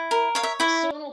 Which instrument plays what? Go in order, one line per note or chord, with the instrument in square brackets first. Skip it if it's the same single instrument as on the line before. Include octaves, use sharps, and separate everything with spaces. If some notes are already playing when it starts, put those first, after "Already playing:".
Already playing: [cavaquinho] E4
A#4
C#5 F5
E5
E4 E5